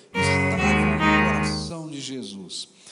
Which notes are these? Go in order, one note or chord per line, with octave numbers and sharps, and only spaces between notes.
F#2 C#3 F#3 A#4
D#2 D#3 G#3 F#4
D#2 D#3 G#3 D#4